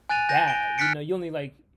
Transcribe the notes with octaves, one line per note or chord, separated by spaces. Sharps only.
G#5 F#6 A6 D#7 F7
G#5 G6 A#6
D7 G7
F6 F#6 A6 B6 C#7 D7